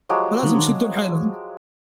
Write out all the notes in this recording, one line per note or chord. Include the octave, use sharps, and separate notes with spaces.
F3 F#3 G#3 G4